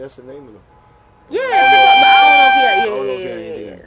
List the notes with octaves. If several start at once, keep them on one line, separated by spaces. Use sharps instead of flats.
G5